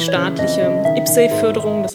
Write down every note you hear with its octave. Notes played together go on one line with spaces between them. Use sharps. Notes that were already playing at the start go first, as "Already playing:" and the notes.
Already playing: E3
C#5
C#3
F2 D#5
C#3
D#3 E5
D#3
G#2
D#3